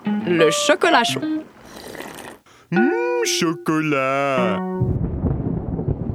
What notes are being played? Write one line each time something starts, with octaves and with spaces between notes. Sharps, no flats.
G#3
A2
D5
F5
C3
D#4
F4
F#3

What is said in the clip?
le chocolat chaud. Hum, chocolat!